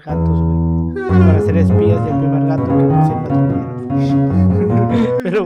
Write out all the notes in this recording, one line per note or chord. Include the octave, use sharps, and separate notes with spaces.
E2
F#2
G#2
F#2
G#2
A#2
C#3
B2
C#3
D#3
B2
C#3
B2
C#3
C#3
F#2
G#2
A#2
B2